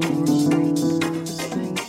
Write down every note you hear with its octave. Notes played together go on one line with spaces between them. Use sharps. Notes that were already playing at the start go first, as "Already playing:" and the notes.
Already playing: E3
D3
D3
E3
D3
E3
F#3